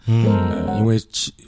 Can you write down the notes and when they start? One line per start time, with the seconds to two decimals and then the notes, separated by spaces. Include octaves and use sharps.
0.22 F3 G#3 B3 A4 A#4 C5
0.54 C#4
0.68 F#5